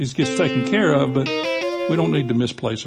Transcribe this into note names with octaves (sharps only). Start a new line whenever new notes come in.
C4 A4
D#4 A#4
E4 C5
F4 C#5
D5
C#5
G#4
G4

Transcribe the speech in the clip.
it gets taken care of, but we don't need to misplace